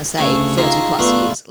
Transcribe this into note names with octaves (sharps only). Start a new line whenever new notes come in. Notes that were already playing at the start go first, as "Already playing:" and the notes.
D2 C#3 A3 E4 G#5 A5
D#4 F4 G4 G#4 E5
A3 B3 F4 D5 E5